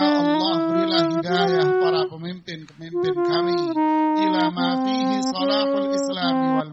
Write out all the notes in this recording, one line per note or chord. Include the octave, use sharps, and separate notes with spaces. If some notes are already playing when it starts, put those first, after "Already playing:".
Already playing: D4
D#4
E4
F#4
G4
F#4
F4
F#4
F4
E4
D#4
C4
C#4
C4